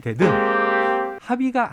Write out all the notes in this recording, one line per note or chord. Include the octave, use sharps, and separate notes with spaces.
G#3 A#3 C4 G4